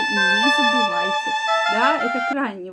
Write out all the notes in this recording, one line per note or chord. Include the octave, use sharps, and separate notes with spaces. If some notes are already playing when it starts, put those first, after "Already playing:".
Already playing: A5
C5
D5
A5
E5
F5
E5
F5 G5